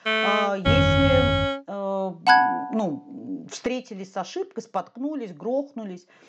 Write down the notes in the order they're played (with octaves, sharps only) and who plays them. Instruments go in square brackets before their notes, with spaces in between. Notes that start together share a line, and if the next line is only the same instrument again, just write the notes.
[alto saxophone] A3
[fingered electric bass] G1 F2 D#3 [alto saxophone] C#4
[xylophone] F#5 A5 B5 F#6 G#6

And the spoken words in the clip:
А, если ну, встретились с ошибкой, споткнулись, грохнулись,